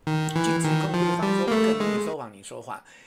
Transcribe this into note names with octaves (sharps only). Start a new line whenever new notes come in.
D#3
E3
D#3
F3
G3
A#3
A3
G#3